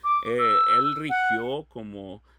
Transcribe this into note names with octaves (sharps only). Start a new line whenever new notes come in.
D6
E6
F#5